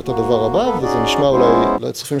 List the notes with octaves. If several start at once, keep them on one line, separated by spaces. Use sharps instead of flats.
A#3 F#4
A#3 B3 A4 B4
C#4 D#4 F#4 G#4 D5 D#5
G#3 B3 C#4 E4 C5